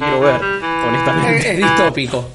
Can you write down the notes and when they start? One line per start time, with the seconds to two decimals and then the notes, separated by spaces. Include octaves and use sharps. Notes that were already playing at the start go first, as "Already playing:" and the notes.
0.01 D3
0.21 E3
0.41 G3
0.62 E3
1.62 E3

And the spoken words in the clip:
quiero ver. Honestamente. Es, es distópico,